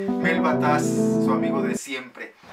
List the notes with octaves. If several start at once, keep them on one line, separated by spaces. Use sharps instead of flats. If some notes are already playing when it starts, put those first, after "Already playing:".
Already playing: G3
B3
F#3
B3
C3
E3
A3
A3
E3
B3
E4
G3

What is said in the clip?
Mel Bataz, su amigo de siempre.